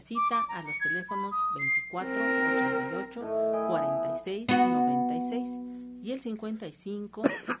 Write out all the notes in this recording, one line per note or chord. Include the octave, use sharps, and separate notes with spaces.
D6
D6
A#5
C#7
G#6
B5
D#6
C7
C4 A#4
A2 D#3 A3
E4 D#5 G5 G#5
F3 B3 E4
B3 F#4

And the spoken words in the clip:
cita a los teléfonos 24 88 46 96 y el 55